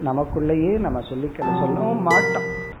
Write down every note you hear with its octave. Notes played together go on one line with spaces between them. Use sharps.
C3 F3 F#3 A5
A#4 B5